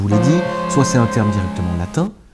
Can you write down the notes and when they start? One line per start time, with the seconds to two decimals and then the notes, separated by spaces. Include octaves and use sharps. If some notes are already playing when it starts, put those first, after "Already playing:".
0.11 F3 G#3 C5 C#5